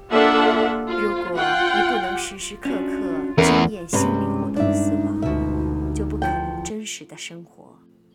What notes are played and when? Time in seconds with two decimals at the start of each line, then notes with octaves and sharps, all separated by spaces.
0.11 A#3 D4 F4 A4 E5 F#5
0.88 F4
1.36 F4 F#5 G5
2.65 C#4 D4 F#4
3.38 E2 C#4 A#4 A#5
3.93 G2 C3 G#3 C4 C#4 B4
4.56 G2 D4 D#4 E5
5.22 D2 B2 E5
6.22 E2 F3 G5